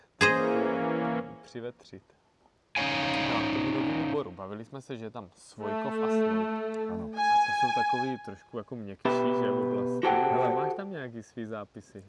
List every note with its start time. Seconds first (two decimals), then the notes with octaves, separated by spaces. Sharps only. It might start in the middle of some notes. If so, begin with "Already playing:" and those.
0.21 E3 A#3 C#4 G#4 C5 D#5
2.77 C#4 D#4 C5 C#5 F5 G#5
5.61 A3
7.16 G#5
9.05 B2 G4 B4 E5
10.03 F#4 G4 A4 C5 F#5 G5